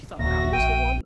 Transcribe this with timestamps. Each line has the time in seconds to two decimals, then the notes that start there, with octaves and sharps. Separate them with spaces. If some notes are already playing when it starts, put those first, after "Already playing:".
0.19 F#1 D#2 A#2 F#4 E5 A#6
0.53 A#1 G5 D#7